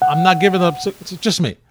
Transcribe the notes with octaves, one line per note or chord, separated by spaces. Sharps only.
F#5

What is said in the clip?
I'm not giving up. Six, just me.